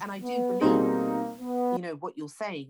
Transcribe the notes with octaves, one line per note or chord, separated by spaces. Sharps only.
B3
B2 G3 A#3 C4 D#4 G#4
B3